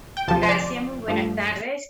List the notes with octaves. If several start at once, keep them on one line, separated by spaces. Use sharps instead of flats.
G5
D2 C3 F3 A5
C5
D5
G2 F3 A3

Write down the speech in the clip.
Gracias, muy buenas tardes.